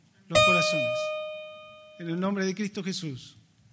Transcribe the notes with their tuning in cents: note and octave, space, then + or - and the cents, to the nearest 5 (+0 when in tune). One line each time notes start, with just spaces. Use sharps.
D#5 -20